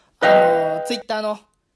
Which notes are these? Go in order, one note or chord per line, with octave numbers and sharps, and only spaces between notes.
B4 D#5 F5 G5